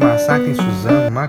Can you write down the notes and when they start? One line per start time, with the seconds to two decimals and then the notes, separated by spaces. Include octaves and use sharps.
0.01 D4
0.30 B3
0.59 F#3
0.89 D4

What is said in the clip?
massacre em Suzano, uma